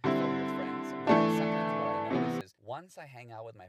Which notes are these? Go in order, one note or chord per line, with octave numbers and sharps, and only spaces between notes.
D3 G3 C4 E4
E3 A3 D4
C3 E3 B3